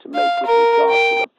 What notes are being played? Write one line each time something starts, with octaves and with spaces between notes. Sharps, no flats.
F5
A#4
G5